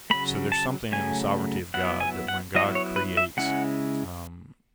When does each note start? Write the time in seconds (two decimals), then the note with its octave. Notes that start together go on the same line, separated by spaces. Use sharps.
0.10 C#3 F#3 A3 B5
0.52 A5
0.92 C#3 F#3 A3 G#5
1.74 F#3 B3 E4 F#5
2.00 G#5
2.28 F#5
2.55 F#3 B3 E4 D#5
2.75 C#5
2.96 B4
3.17 E5
3.37 C#3 G#3 C#4 E4 F#5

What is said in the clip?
so there's something in the sovereignty of God that when God creates um,